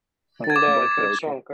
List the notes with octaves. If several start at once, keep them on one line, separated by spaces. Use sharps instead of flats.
A6
G#6
D6